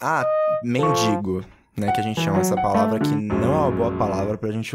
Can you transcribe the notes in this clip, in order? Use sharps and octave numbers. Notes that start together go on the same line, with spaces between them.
D#5
F3 A4 C#6
F#5
E3
F#3
F#5
A3
D3
A#1 F#2 A#2 F#3 G#3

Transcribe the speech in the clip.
Ah, mendigo. Né, que a gente chama essa palavra que não é uma boa palavra pra gente